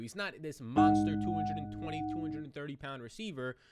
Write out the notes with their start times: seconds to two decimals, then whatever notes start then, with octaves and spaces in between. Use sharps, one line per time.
0.75 A#1 G#2 G#3 D#4 F#5